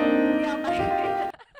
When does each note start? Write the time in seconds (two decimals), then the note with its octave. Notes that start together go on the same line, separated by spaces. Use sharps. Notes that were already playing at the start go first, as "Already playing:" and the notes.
Already playing: A#3 C4 D4 D#4
0.67 F4
0.79 G4
0.91 F4
1.04 G4